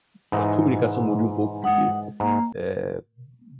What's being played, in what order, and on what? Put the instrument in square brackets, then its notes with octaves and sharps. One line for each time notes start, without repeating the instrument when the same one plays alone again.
[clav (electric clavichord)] G#2 E3 D#4
[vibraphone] G#3 F#5 D#6
[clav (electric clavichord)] G#2 [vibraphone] A#3 A#5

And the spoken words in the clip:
a comunicação mude um pouco, porque é,